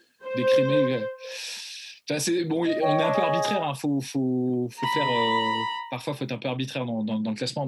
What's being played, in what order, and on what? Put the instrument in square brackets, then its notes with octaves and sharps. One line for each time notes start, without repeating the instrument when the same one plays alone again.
[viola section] C5
[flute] D#5
[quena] C#5 [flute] D#5 [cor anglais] G5
[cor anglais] D4
G#4
[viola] A#5 B5